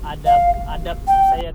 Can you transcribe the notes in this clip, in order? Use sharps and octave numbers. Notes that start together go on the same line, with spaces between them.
F5
G5